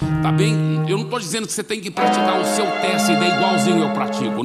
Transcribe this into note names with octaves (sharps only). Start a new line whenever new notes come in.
D#3
F#3 G#3 B3 D#4 A4 C#5 F5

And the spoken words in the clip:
Tá bem? Eu não estou dizendo que você tem que praticar o seu TSD igualzinho eu pratico,